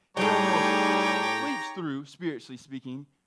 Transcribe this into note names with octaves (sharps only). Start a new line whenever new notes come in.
A2 G3 D#4 G4 G#4 C#5 G5 A#5